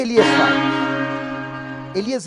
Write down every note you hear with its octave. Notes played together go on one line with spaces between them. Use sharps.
C3 C#4 D#4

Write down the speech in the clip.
Elias faz? Elias